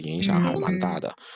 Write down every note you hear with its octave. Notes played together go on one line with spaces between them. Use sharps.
G3
F3
C4
G4
F#3